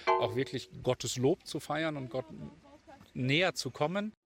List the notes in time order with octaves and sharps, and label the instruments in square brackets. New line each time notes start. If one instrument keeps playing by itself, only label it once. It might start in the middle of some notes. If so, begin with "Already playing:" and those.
[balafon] F#4 A#4 E5 G#5 A5 C6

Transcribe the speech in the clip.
auch wirklich Gottes Lob zu feiern und Gott näher zu kommen.